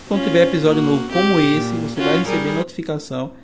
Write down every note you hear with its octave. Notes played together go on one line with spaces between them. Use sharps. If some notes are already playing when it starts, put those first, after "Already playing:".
C#4 F4
A#3 F#4
C4 G4
A#2
C#4 F4 F#4
G3 G#4 A#4